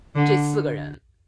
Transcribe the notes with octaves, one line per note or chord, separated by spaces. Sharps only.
D3